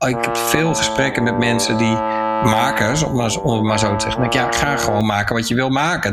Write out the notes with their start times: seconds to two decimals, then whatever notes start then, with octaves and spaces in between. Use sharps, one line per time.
0.12 A#2
0.63 A2
1.12 G2
1.63 A2
3.15 G2
3.65 A2
4.15 A#2
4.66 A#2